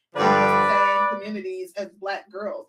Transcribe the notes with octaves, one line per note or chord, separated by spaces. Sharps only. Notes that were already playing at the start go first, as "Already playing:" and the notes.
G2 D3 F3 B4 D5